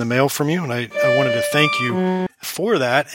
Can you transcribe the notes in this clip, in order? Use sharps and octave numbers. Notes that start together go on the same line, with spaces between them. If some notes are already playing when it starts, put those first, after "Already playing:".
D5
D6
F#3